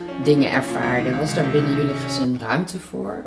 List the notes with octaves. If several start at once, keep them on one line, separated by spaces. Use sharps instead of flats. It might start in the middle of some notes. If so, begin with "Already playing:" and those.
Already playing: F3
C#4
A#2
F3
C#4
A#2
C#2
D#3
C#2
C#2
C3
D#3
C3
C#4
C#4